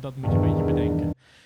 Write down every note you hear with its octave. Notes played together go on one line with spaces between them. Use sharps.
E2 G2 D#3